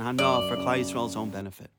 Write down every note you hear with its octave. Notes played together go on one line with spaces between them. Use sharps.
F#2 D5
F#2
C#3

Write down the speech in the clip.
hana, for Klal Yisrael's own benefit.